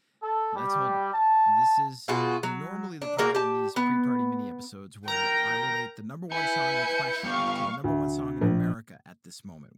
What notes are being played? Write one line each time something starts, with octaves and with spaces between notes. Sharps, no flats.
A4
G3
A5
B2 F4 F#4 G#4
F#3
D4
G#3 A#3 F#4
G4 A5
B3
A#4 G5 A#5
E4 B4 G#5 G6 C#7
G3 B3 F5 C#6
D2
A#1